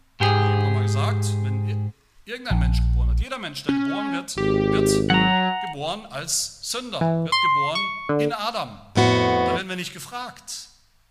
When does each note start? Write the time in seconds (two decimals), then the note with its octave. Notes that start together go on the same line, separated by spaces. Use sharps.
0.20 G#2 G4 G#4
2.50 A#1
3.69 C#4
4.37 G#1 G4
5.10 F#3 F#5 A#5
7.01 E3
7.32 C6
7.75 C#6
8.09 D3
8.95 F2 A2 B3 F#4